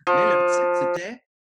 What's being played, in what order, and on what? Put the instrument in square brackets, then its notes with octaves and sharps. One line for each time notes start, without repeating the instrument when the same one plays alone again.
[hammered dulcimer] F3